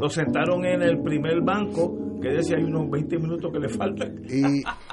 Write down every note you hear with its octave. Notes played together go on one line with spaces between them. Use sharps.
C#4
C#2 B3 D4
B2
B2
D4
C#2 A3 C#4
C#2
D4
B2
C#4
F#2 G#3 B3
D3 G#3
D3 A3
F#2 G#3
F#2
F#4
D3 E4
D4
E3 A3 C#4
E2
C#3
E2
E3
E2
A3
G#2 G#3 B3
E3
E3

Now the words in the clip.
Lo sentaron en el primer banco, que decía hay unos 20 minutos que le faltan. Y